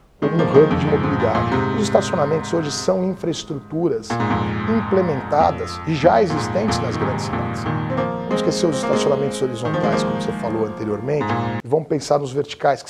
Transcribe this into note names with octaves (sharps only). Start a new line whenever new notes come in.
D#3 G#3
F3 A#3
D#3 G#3
F2
G#2
G#2
G#2
F2 A#2
G#2 C3
A#2
G#2
F2 A#2
F2
F2
A#2
G#2
F2 A#2
D#3
G#2 C3
F2 A#2
A#2 D#3
C4
F3 A#3
G#3 C4
C4
A#3
G#3 C4
D#3
F3
G#3
F3 A#3
G#2
A#2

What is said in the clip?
como um hub de mobilidade. Os estacionamentos hoje são infraestruturas implementadas e já existentes nas grandes cidades. Vamos esquecer os estacionamentos horizontais, como você falou anteriormente, e vamos pensar nos verticais, que